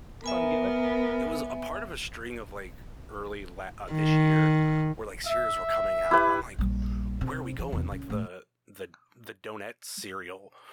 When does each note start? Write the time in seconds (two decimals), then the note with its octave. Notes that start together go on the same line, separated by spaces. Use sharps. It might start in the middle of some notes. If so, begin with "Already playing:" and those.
0.24 B3 A#4 E5 G#5 B5
3.92 D#3
5.27 E5
6.11 E4 G4 B4
6.59 A#1 G3
7.21 C3
7.59 E3
7.72 E2 C3
7.92 C#3
8.10 A2